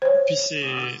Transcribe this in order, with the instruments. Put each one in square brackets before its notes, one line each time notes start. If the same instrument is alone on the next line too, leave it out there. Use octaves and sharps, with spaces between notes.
[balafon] C5 C#5